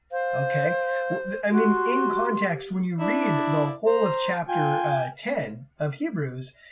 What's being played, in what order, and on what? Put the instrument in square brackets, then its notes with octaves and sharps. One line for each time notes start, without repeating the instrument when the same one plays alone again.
[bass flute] C5 [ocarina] F5
[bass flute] F#4 [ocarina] G4 [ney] C6
[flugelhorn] D4 [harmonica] E4 D5
[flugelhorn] C5 [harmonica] A#5
[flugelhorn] F4 [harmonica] G5 G#5